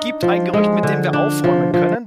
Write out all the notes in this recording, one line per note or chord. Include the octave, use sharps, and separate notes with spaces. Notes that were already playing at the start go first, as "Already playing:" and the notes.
Already playing: D4 D#4
F3
G#3
D3
D4
F3
F3